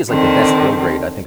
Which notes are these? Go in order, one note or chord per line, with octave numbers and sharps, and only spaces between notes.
D3 D#3 C4